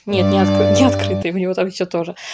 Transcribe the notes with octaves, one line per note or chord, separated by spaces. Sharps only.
G2 D5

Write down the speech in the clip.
Нет, не, откры- не открытый, у него там все тоже.